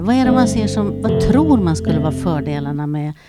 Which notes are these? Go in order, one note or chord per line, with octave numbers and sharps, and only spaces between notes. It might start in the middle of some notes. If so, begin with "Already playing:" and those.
Already playing: G1 G2 D3
G1 G2 D3 A3 C4
G1 F2 C3 A3
C3 A3